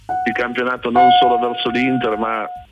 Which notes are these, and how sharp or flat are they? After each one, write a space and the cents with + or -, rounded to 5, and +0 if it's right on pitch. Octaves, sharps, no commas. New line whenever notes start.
F#5 -5
F#5 -40